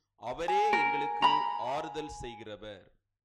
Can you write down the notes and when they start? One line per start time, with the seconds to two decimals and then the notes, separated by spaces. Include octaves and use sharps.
0.48 G#5
0.73 A#4
1.22 A#5 B5